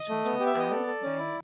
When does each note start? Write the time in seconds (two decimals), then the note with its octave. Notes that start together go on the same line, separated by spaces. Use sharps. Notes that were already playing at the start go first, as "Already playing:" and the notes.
Already playing: D#5
0.09 A3
0.25 B3
0.40 G4
0.46 E5
0.56 B3 D#5
0.71 A4 D5
0.87 A4
1.03 C#4
1.18 E4